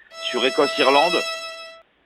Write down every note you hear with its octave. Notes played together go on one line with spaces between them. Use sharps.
E5 E6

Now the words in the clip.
sur Écosse-Irlande?